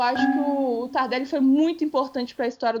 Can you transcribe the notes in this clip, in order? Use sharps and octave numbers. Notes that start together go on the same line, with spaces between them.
C4 C#4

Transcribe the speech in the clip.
acho que o, o Tardelli foi muito importante para a história